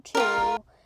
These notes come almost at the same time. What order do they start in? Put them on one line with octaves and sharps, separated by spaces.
A#4 G4 F4